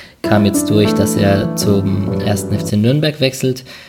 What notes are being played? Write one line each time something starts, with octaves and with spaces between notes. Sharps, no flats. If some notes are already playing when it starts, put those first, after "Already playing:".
F#2 E4
D4
E3
A3
E3
F#2
G2
E3